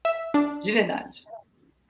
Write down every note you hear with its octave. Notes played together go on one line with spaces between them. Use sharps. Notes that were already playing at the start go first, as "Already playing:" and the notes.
E5
D4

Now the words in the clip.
De verdade.